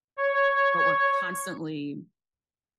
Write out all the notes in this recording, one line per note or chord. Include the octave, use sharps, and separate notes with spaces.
C#5